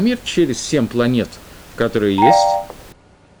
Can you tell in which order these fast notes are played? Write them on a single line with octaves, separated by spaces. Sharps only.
A#5 G5 F5 D5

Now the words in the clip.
мир через семь планет, которые есть,